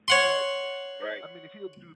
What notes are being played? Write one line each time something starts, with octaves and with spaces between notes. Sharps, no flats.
C#5 F#5 C6